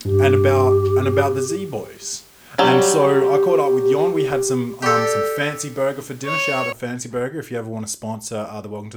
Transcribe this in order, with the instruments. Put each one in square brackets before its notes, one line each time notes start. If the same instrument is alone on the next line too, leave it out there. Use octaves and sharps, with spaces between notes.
[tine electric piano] G2 [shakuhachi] G4
[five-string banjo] F#3 G3 [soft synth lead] G4
[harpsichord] G4 A4 [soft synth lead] D5
[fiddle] C#5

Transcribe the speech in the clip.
and about and about the Z Boys. And so I caught up with Yon. We had some um, some fancy burger for dinner. Shout out to Fancy Burger if you ever want to sponsor uh, the Welcome to